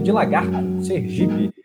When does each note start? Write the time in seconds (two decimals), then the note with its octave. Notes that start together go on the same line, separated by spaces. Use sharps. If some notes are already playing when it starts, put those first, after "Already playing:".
Already playing: G#2 F#3 A#3
0.40 F#2 F#3 C#4
1.18 G#2 F#3 A#3 D#4